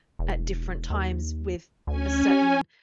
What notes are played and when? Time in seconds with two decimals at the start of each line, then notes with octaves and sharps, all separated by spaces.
0.19 E1
0.90 D#2
1.87 D2 C#4 G#5
2.28 G4